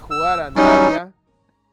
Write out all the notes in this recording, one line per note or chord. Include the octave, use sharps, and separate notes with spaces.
E6
F#3 G3 C#4 D#4